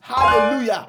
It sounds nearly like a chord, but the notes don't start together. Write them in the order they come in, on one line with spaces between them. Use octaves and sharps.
C6 G#5 F5 F#6 D5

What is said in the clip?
Hallelujah.